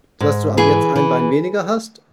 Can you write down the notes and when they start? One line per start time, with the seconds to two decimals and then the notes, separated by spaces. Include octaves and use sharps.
0.20 G#2
0.57 E3 G#4
0.96 E3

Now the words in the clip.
dass du ab jetzt ein Bein weniger hast.